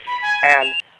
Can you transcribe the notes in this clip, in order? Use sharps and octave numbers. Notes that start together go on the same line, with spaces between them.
B5
G#5
E7
F7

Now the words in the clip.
And